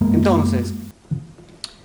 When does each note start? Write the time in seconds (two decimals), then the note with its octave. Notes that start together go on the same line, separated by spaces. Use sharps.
0.01 F#2 G#3 A#3 B3